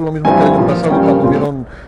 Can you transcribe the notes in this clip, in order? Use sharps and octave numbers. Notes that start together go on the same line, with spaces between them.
G2 F3 C4 E4 G#5
A#2 F3 A#3
G2 F3 A#3 C#4 G5
A#2 G#3 C4 F4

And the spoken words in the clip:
lo mismo que el año pasado cuando hubieron